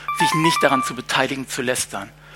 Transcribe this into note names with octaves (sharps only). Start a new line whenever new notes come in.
D6
A5
C6
B5
D6